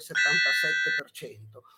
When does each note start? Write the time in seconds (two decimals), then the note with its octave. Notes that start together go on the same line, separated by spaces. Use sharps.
0.15 F#6 G6 A6 B6 E7